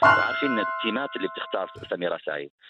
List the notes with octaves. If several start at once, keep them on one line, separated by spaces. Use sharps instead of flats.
E5 C6 F6 F#6